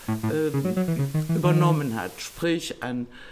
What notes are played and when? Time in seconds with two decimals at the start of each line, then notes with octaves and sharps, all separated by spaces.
0.08 A2
0.23 A2
0.54 C#3
0.65 F#3
0.77 F#3
0.88 E3
0.99 C#3
1.14 D#3
1.29 E3
1.44 D#3